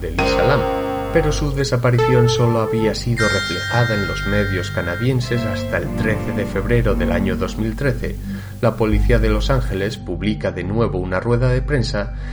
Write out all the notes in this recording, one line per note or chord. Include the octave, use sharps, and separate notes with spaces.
C#2 A#4 C5 D#7
A4
F6 G6 A#6 C7
A#3 C5 E5
G2 A#2 F3 D4
D#2
G1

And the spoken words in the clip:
de Lisa Lam. Pero su desaparición solo había sido reflejada en los medios canadienses hasta el 13 de febrero del año 2013. La Policía de Los Ángeles publica de nuevo una rueda de prensa